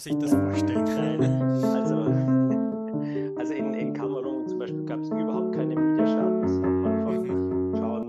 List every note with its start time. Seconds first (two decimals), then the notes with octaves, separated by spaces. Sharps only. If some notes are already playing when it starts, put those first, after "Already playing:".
0.10 D3
0.32 G2
0.53 D#4
0.75 A3
0.97 D#3
1.19 C3
1.41 C4
1.63 A3
1.84 D#3
2.06 C3
2.28 C4
2.50 A3
2.72 A3
2.93 D3
3.15 G4
3.37 D#4
3.59 A3
3.81 D3
4.02 G4
4.24 D#4
4.46 F#3
4.68 D#3
4.89 D#4
5.11 A3
5.33 F#3
5.55 D#3
5.77 D#4
5.99 A3
6.20 F#3
6.43 F#2
6.64 F#2
6.85 A3
7.08 F#3
7.29 F#2
7.51 F#2
7.73 A3